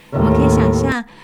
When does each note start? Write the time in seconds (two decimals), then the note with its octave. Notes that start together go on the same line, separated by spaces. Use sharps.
0.12 D#2 A2